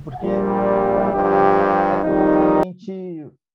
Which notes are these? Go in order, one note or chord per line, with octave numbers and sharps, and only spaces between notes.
A#1 A#2 G3
G2 F3 G4
F2 D#3 G3 D#4